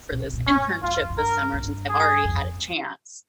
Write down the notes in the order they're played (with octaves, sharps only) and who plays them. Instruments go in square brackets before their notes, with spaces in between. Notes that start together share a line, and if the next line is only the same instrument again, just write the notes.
[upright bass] A#2
C3
A#2
[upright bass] G2 [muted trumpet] C#4
[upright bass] G2 [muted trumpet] F4
[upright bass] F2
G2
[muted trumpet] A#4
[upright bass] G2
[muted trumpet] G#4
[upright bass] F2